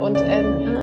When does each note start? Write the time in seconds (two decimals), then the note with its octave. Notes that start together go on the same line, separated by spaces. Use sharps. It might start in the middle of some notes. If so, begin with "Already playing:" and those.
Already playing: C#3 C#4
0.15 D2 D5
0.45 C#3